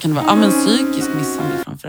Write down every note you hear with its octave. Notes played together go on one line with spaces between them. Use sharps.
D#4
C#4
C4
C#4
F#4
F4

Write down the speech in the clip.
kan det vara? Ja, men psykisk misshandel framför